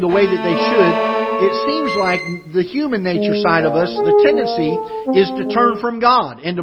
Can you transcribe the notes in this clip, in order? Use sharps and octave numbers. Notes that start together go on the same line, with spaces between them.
A3
A#3 C#5 D5
A4
C7
G#3
A#2
G#4
A#3
A4
C4
G#3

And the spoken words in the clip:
the way that they should, it seems like the human nature side of us, the tendency is to turn from God and to